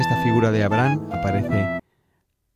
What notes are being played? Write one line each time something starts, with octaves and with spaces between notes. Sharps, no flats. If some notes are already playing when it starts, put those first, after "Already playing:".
Already playing: E2 A5
C3 E3 B3
G#2
E3 B3
G#2 A5
G#5
E3 A3
E2 F5
B2 B3 E4
D5
F2 E5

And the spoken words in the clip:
esta figura de Abraham aparece